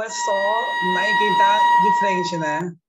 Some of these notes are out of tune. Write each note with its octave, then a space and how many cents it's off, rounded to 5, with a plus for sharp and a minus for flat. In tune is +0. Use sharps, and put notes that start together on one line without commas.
A#5 +40